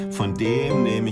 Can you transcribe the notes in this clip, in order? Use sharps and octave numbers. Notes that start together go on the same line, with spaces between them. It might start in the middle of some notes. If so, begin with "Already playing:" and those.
Already playing: G3
B2
B2 A#4
G3 C5